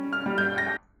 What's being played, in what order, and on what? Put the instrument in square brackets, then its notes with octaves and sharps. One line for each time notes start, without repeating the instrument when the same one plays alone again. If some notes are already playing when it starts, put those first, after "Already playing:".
Already playing: [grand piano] G3 C#4
F6
G3
G6
A#6